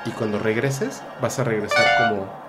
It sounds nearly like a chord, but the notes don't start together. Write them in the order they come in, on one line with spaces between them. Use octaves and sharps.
D5 F#5 F#6 F5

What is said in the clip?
y cuando regreses vas a regresar como